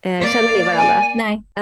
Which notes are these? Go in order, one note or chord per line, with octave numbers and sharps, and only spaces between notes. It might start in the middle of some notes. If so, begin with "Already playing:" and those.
A#3 D5
G#5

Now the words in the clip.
känner ni varandra? Nej.